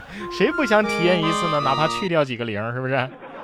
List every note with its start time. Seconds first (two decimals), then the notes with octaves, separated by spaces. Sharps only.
0.18 F4
0.51 F6
0.83 G#3 A#4 G#5 D6 D7
1.23 D5 G5 C6 D#6
1.61 A#2 A#5 D6 B6